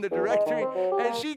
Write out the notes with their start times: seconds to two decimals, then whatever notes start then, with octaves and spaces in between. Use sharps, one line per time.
0.11 E2
0.30 G#3
0.46 D#3
0.61 C4
0.75 F#3
0.92 G4
1.04 A#3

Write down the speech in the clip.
the directory and she